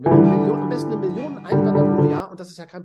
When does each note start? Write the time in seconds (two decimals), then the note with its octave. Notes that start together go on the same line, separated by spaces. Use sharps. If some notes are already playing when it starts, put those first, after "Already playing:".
0.06 E3
0.11 D3 G3
1.52 D3 G3
1.75 D3 G3
1.98 D3